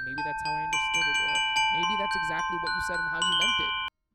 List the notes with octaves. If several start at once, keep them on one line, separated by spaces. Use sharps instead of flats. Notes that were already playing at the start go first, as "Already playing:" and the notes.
Already playing: G6
A5
A5
C6 D7 F#7
D7 F#7
G6
D7 F#7
A5
D7 F#7
A5 D7 F#7
C6
G6
C6
F#6
F#6
C6 F#7
G7
D7 F#7
C6